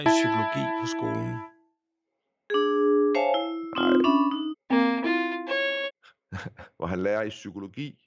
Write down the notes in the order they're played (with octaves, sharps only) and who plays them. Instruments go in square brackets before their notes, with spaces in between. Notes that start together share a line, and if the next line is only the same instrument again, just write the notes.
[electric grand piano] E4 A5
[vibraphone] D4 G#4
C5 C#5 E5 F5 G#5 A5
E4
C4 D#4 F4
C#4 D4 E5 B5
D#4
[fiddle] A#3 [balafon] C4
[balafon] E4 [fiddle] F4
[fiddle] C#5